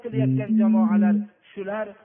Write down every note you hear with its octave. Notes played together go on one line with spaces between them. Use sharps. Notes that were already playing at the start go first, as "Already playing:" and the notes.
C3
A3
G#3